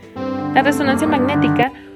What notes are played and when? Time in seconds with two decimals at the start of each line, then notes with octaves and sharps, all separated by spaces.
0.16 G2 C4
0.38 D3
0.61 A3
0.83 G2 A#3
1.06 G2
1.18 D#3
1.28 D3